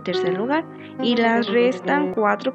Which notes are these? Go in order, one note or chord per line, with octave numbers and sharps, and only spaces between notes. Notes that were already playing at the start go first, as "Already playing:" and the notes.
F#4
C4
B3
A3
G#3
G3
F#3
F#3
F#3